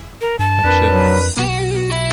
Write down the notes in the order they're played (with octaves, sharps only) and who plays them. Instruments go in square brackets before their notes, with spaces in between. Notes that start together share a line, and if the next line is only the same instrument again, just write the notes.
[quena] A#4
[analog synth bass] G2 [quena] A5
[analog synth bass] F2 [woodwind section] D4 A#4 B4
[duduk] F#3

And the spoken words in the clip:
ابشر.